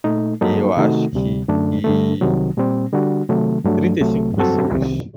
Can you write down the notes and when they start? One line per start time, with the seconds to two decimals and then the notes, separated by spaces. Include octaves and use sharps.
0.04 A#2 A3 D#4
0.41 G2 F#3 A#3 D#4 A4
0.77 C3 D#3 A3 D#4 F#4
1.13 D2 C3 G3
1.48 F#2 D3 A3 D4
1.84 G2 D3 A3
2.21 C2 C3 D#3 F#3
2.57 A#2 G3 C4
2.93 D3 G3 D4 F#4
3.29 C3 D#3 F#3 A3
3.64 G2 F#3 A3 D4
4.01 C2 C3 F#3 A3
4.37 G2 F#3 C4 F#4 A4
4.73 C2 C3 D#3